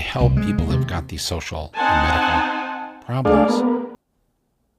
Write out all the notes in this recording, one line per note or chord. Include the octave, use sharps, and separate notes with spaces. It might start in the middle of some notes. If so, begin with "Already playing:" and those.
C2
G#3
D#2
C3
C4 D#4 C5 F#5 G#5 A5
G#3 A3 D4 G#4 D5 F5
A#3 B3